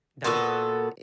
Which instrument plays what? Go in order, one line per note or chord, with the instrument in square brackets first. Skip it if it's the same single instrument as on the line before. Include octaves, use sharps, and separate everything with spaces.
[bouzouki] A#2 B3 F#4 A4